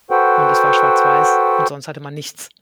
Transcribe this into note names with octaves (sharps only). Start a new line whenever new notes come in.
F#4 A4 B4 C5 F#5 G5